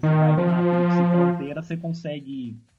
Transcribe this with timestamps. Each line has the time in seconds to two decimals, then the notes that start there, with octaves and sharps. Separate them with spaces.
0.03 D#3
0.37 F3